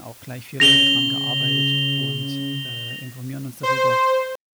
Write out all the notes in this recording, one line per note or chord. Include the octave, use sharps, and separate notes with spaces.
C#3 A#6 F7 G7
C5